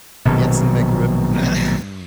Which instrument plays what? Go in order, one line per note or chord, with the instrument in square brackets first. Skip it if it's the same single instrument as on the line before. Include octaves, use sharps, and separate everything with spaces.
[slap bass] A#1 B2 D#3 F#3